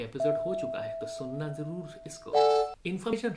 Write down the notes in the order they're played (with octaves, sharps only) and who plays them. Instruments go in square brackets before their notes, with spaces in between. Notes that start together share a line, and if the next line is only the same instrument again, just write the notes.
[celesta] E5
[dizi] A4 [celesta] D5 F#5 G#5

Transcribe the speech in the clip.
एपिसोड हो चुका है तो सुनना ज़रूर इसको। Information